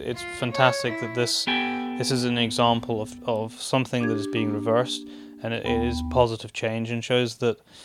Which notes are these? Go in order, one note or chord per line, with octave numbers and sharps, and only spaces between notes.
F4
C#5
E4
B3 G4 A4 G5 G#5
D4 G4 G#6
A#3 D4
D#2 B3 G5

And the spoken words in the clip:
It's fantastic that this this is an example of of something that is being reversed, and it, it is positive change and shows that